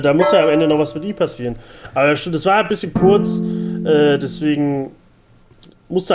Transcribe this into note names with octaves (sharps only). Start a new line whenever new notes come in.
E4 D5 F#5 A5 C#6 E6
F3 A3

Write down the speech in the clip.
da muss ja am Ende noch was mit ihm passieren. Aber stimmt, es war ein bisschen kurz, äh, deswegen musste